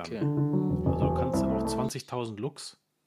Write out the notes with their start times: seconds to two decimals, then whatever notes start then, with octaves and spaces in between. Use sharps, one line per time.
0.21 D3
0.37 D3
0.53 F#3
0.70 E1
0.86 E1
1.02 E1
1.18 C4
1.34 C2
1.50 A3
1.65 A3